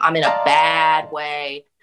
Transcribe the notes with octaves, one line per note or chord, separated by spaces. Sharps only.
D5 D#5 F5 A5 A#5 C6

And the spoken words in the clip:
I'm in a bad way